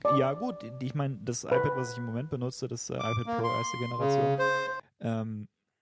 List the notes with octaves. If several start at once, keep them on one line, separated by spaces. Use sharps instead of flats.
D5
B4
D6
A#3
C6
C#3
C5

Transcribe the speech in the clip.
Ja, gut. Ich meine, das iPad, was ich im Moment benutze, das äh, iPad Pro erste Generation, ähm,